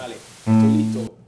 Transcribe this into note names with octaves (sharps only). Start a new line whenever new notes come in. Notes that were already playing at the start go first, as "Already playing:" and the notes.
A2